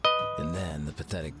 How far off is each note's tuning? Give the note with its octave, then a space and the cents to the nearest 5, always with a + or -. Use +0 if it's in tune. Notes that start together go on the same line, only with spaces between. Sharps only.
B4 +0 D#5 +0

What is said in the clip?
And then the pathetic